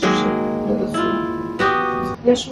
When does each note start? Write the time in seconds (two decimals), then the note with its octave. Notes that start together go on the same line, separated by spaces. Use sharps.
0.02 D#3 F#3 G#3 A#3
0.94 E4 F4
1.59 B3 F#4 G4 D#5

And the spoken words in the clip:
שלא יאכלו. יש